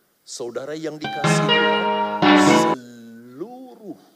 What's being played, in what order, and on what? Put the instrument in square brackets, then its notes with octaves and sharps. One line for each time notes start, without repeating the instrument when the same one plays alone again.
[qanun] G5
[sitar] D#3 [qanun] G#3
[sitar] G#2 A#4
[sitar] F#2 [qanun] F#4
[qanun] E3 A3 F#5